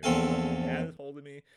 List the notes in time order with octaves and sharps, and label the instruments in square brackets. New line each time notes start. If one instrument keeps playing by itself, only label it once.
[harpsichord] A#1 E2 C4 A4 F5 G#5